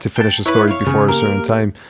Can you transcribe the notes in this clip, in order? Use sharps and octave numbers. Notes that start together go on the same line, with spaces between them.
G5 A5
E4 B4 C#5
C#5 F5
C#3
A#3 G4 A#4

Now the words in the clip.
to finish a story before a certain time.